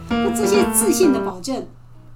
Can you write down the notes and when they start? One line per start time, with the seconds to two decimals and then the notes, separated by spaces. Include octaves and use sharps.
0.11 A#3
0.27 A#3
0.43 G3
0.54 A#3
0.58 A3
0.81 A#3
1.02 G3